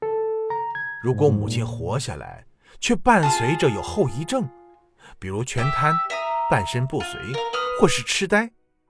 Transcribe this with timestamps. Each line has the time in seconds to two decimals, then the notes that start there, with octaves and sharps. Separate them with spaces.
0.02 A4
0.50 A#5
0.75 G#6
1.14 G#2
1.28 G#2
1.47 A#2
3.23 F4 G#4 A5
5.58 G4 E5
6.10 E5 A#5 D#6
7.00 F4
7.34 A#4 F5
7.53 B4 D#6 F6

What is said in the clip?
如果母亲活下来，却伴随着有后遗症，比如全瘫、半身不遂或是痴呆。